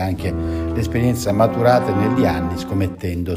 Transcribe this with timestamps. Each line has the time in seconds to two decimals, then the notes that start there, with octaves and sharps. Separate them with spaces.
0.15 E2
1.25 F#3 C4